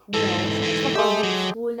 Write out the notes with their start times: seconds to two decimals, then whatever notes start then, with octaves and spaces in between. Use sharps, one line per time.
0.14 G#2 E3 A4
0.62 G#2 E3
0.95 G#3 G4 A4 E5
1.23 F#3